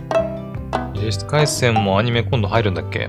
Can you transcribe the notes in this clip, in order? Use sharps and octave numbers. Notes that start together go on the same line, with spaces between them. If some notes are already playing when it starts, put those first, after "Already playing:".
D#4 E5
B3 E4
D#4 E4
G5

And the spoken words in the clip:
呪術廻戦もアニメ今度入るんだっけ？